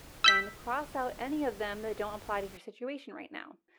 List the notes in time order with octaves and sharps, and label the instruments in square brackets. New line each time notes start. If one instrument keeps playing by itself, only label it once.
[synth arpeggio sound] E6 G6 B6